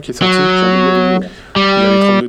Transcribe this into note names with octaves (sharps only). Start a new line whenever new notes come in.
F#3
G3